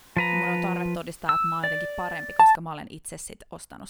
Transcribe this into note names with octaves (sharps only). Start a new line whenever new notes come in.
F3 B4 A#5
E6
D5
A5